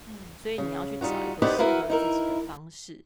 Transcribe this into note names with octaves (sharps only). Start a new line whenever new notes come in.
C#3
G3 D#4 F4 F#4
B3 D#4 G4 B4 C5 D5
E4 F#4 A#4 B4 F5
D#4 E4 A#4